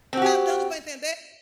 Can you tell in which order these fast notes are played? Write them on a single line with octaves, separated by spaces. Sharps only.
C4 F#4 G4